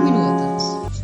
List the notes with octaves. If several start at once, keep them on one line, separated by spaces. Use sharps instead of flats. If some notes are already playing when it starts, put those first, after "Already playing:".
Already playing: F3 G#3 C#4 F#4 C#5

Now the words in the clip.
minutos.